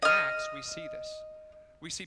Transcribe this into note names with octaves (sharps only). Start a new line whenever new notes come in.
D#5 F6